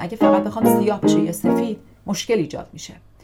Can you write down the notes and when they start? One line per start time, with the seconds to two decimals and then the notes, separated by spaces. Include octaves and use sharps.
0.21 G#3 D#4 G#4 C#5
0.61 A#2 G#3 F4 A#4
1.03 D#3 G#3 D#4
1.44 F3 A#3 C#4 A#4 C#5